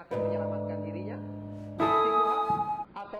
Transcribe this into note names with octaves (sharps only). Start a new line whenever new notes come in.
D2 G#2 B4
E4 A4 G#5 A5 D#6